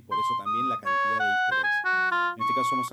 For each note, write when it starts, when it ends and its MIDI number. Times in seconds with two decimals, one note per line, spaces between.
0.11 0.38 84
0.46 0.76 87
0.86 1.19 73
1.20 1.50 78
1.51 1.62 72
1.64 1.79 80
1.84 2.09 66
2.11 2.29 65
2.41 2.86 85